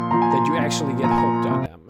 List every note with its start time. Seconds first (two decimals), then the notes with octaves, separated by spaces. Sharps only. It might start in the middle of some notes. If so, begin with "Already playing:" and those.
Already playing: A#2 F3 C6
0.11 A#2 F3 A#5
0.22 G#5
0.31 A#5
0.58 A#2 F3
1.03 A#2 F3 A#5
1.11 G#5
1.18 A#5
1.51 C3